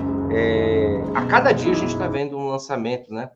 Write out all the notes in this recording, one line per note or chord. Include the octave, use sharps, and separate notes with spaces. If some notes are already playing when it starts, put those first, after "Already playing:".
Already playing: F#1 C#2 F#2
G#3
D#3
D#3
G#3
F#2
F#1
G#3
B2
G#3
G#3
D#4
B1 E4
B1